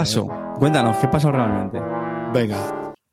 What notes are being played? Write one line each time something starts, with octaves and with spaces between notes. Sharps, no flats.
E2 G#3
A2 G3 G4
D2 A2 C#3 B3
A#2 E3
A2 D3 G#3 D4 F4 G4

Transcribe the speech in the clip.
pasó? Cuéntanos, ¿qué pasó realmente? venga,